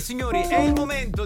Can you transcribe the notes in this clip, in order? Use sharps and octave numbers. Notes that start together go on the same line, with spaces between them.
F4
F4
D4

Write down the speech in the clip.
signori, è il momento